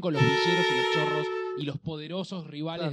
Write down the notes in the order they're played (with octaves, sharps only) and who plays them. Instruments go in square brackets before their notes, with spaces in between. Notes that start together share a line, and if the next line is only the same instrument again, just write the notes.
[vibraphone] F#4 [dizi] A4 [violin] A#4